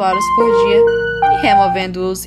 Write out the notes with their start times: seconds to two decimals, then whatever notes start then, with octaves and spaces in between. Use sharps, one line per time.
0.13 C6
0.40 A#4
0.87 F#6
1.22 G5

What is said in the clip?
horas por dia e removendo-os